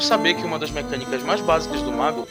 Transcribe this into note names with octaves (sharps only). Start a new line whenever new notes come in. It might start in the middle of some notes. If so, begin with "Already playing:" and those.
Already playing: D4
A3
A#2
A#2
B3
B3
G#3
B3
D4
A#3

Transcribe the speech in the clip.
saber que uma das mecânicas mais básicas do mago